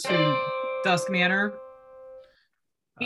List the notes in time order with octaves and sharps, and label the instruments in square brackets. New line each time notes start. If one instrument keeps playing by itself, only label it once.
[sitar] C4 C5 D5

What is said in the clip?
to Dusk Manor. uh,